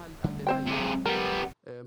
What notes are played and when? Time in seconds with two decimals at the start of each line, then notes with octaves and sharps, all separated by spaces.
0.24 D3 G3 A3
0.47 C4 C5 G5
0.67 C3 G#4
0.80 F#3 G#3
1.06 G3 B3 A#4